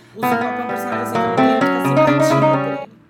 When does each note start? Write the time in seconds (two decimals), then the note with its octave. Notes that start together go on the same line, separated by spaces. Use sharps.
0.23 A2 B3
0.31 A#3
0.41 A2 B3
0.69 G3
0.92 A2
1.15 F#3 A#3
1.37 A3 C4
1.61 F#3 C#4
1.85 C#3
1.97 D#4
2.07 C#3 D4
2.20 D#4
2.30 C#3 E4
2.42 D#4
2.53 G3 C#4